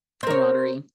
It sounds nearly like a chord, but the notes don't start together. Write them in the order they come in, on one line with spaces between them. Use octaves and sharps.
C4 A#4 C#5